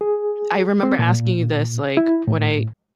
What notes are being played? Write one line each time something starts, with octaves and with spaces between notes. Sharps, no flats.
G#4
C4
A#2
E4
A2